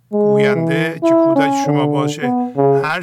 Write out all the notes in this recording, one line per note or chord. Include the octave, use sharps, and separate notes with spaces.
G#3
E3
E4
C#4
D3
B3
C#3